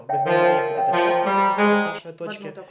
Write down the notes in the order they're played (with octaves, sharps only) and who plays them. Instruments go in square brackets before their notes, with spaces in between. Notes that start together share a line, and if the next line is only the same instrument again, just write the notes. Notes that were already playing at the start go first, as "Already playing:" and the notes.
[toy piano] C#5 E5 G5
[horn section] F3 [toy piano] A#4
[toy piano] C#5 E5 G5
A#4
C#5 E5 G5
[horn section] F3 [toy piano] C5
[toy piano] G5 A#5 C#6
[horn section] G3 [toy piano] C5
[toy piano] G5 A#5 C#6
[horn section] G#3 [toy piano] C5
[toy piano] G5 A#5 C#6